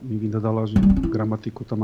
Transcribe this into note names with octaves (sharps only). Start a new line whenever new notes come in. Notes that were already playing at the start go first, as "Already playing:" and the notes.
F#3
G3
C4
C#4
E4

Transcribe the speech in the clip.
mi vydadala, že gramatiku tam